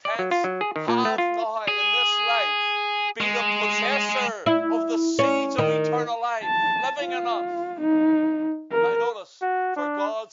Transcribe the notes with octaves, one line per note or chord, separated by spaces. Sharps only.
D5
F#3
F4
F#3
G#4
D#3
A#2
A3
F4
G#4
G#3
E4
C#4
D#3
A5
F4
D#4
A#4
F#4
D4